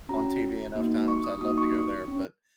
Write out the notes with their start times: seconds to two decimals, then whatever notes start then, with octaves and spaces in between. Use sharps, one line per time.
0.09 C#4 F#4 A#5
0.75 A#3 D#4 F#4
1.08 C#6
1.24 D#6
1.41 A#3 D#4 F#4 D#6
1.58 C#6
1.74 C#6
2.08 C#4